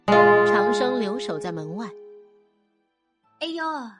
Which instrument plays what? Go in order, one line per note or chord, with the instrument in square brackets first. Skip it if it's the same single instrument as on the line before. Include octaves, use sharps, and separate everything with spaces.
[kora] G#3 F4